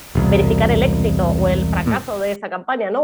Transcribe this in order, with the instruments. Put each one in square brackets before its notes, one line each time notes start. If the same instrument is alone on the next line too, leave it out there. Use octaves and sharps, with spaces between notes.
[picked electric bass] E1 C2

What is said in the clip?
verificar el éxito o el fracaso mm. de esa campaña, ¿no?